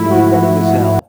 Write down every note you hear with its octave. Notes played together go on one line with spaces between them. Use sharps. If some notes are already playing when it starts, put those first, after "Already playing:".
Already playing: G#2 F3 A3 E4
F#4